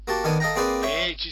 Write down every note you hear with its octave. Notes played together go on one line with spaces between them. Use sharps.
A#3 F#4 G4 A5
D#3 B3 D4 A4 G#5
A4 D#5 F5 G5 A#5
A#3 C4 G#4 B4 D5 G5
C#5 E5 G5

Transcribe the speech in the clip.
E ci